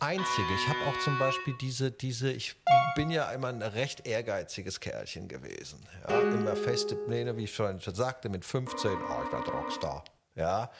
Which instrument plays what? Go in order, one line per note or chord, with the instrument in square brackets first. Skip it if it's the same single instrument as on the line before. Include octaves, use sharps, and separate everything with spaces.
[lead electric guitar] F#4 B5
[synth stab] F5 C#6
[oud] G#3 F#4 G4
[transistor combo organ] B3 C4 D4 A#4